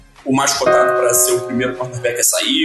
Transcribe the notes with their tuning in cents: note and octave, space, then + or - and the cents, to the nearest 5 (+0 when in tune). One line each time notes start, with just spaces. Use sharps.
F#4 +10 C5 +25 D#5 +0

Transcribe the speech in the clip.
o mais cotado para ser o primeiro cornerback a sair.